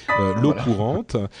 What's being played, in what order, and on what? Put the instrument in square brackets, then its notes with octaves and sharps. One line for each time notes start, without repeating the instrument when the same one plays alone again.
[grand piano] D5 B5 D#6 A6 B6